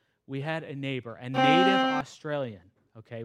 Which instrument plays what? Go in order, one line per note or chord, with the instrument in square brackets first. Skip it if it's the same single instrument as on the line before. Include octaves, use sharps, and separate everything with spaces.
[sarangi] C4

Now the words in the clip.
We had a neighbor, a native Australian, okay?